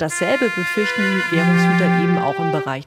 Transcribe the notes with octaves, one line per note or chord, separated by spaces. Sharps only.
F4
B4
F3 G4